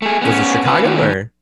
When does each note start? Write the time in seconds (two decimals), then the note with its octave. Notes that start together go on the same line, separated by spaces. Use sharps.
0.02 A3 G#4
0.22 B3 C#4
0.67 F4 B4
0.85 D#3 A3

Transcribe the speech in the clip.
Was it Chicago or?